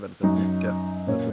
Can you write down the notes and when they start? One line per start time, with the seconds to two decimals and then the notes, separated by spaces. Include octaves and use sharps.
0.23 F#2 F#3 D#4
1.07 A#2 A#3 C#4 A#4 C#5